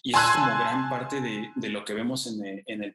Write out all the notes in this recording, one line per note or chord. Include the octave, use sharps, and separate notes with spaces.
G#5 A5 C6 E6 F#6 G#6